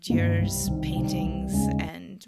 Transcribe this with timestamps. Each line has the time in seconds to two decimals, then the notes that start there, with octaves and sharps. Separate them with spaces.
0.10 G2 D#3 A#3
0.38 C2 C3 D#3 G3
0.66 C2 C3 D#3 G3
0.95 C2 C3 D#3 G3
1.24 C2 C3 D#3 G3
1.52 D#2 C#3 G#3 C#4